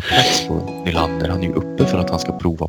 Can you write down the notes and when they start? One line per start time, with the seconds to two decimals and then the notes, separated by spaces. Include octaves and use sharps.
0.10 E3 C#4 E4 F#5
0.67 G#5
0.94 E3 C#4 E4 G#5
1.79 C#3 F#3 B3 E4 C#5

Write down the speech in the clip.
plats på Nylander. Han är ju uppe för att han ska prova